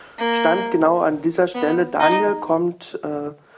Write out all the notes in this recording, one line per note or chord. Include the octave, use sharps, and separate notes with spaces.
A#3
B3
D#4